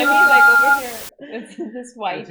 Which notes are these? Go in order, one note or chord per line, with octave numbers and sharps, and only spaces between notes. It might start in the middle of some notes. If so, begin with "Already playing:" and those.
G#5 F6